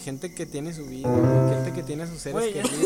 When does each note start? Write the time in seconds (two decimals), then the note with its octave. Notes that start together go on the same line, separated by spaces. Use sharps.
1.04 B2
1.14 A2
1.23 C3